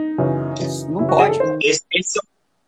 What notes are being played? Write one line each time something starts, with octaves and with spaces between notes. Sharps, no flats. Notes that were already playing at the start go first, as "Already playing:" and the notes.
Already playing: D#4
F#2 C#3 E3
F#2 C#3 E3
F#2 C#3 E3 E4
F#4
G#4
A4
D#3 C5